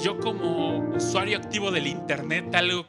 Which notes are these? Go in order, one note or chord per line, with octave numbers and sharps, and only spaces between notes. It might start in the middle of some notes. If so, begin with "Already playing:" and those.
Already playing: F3 A#3 A4
A#2 G4
G4
F3 F4
D4
A#2 D#4
A#2 F4
A#2
A#2
F3
F3
A#3
A#2